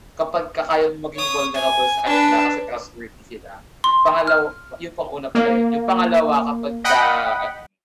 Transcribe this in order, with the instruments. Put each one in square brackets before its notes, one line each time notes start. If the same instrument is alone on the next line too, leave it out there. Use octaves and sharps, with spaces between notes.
[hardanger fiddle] C#5 D#6
G#5
D4 B4
[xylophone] C6
F6
[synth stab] A#3
D#5 F#5 G5 B5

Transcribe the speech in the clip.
kapag kakayang maging vulnerable sa kanila kasi trustworthy sila. Pangalawa, yung pang una pala yun. Yung pangalawa, kapag ka, ano,